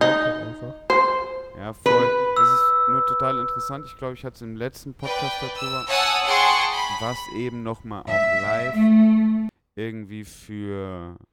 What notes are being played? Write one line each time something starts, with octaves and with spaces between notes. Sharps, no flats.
D#4
C5
B4
E6
B4 D5 G5
E6
C#5 F#5 G#5 A5 D#6 E6
G#4 F#5 G5 A5 C6 C#6
B5
E5
A3